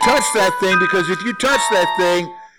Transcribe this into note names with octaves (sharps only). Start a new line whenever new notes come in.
D5 G#5 A5 B5 C7
B4
D#6 G6 D#7
E5 A5 A#5 C#6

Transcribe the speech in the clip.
touch that thing because if you touch that thing,